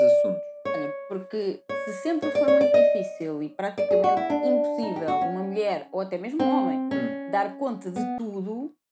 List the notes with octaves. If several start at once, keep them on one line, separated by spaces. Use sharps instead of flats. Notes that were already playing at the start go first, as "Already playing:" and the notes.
Already playing: D5
C#5
C#5
C#5
D5
C#5
D5
D#5
D5
G#4
F#4
E4
D4
D#4
G4
F#4
C#4
C4
C#4
B3